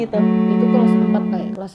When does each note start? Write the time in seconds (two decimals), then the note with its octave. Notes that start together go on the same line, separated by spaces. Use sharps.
0.13 F#3 A3